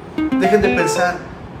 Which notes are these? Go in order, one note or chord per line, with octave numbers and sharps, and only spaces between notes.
D#4
C4
F5
B3
A4
C5